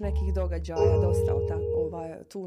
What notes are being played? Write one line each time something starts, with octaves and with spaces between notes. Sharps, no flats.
D2
E2 G2 G#4 A#4